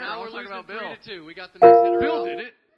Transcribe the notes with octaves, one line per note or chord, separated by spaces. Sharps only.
F4 A#4 F5